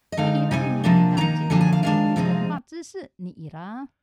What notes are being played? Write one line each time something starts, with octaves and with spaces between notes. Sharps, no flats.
D#5
D3 G#3 C4 D#4 F5
C3 G3 C4 D#4 G#5
C3 F3 A#3 D4
D#3 A#3 D#4 A#5
D3 F3 A#3 D4 G#5
G#5
F5
D#3 G#3 D4 F5
C3 F3 G#3 C4 D#4